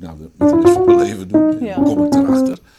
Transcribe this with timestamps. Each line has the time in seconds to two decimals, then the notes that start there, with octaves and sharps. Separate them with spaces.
0.41 D4
0.53 E4
0.65 F4
0.76 F#4
0.88 F4
1.34 D#4
1.77 C#4
1.81 D4
1.96 D4
2.12 C#4
2.28 C4